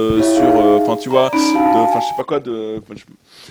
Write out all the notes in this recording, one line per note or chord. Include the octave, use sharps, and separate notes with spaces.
E4 F4 G4 C#5 E5
D#4 G4 G#4 E5 F5
D5 A#5
C#4 D#4 B5 D7
D4 F#4 G4 F5 A5
G#5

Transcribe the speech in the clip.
sur, enfin tu vois, enfin je sais pas quoi, de,